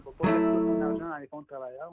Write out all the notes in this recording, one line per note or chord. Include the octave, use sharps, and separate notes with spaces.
F#3 A3 E4